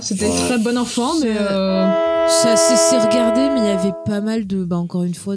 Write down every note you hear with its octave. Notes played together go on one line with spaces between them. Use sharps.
F2
E4 G#4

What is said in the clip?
C'était très bon enfant, mais. Ça- Euh... Ça c'est c'est regardé, mais il y avait pas mal de, bah encore une fois,